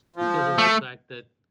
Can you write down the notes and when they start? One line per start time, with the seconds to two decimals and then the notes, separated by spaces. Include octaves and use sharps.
0.16 F3
0.58 A3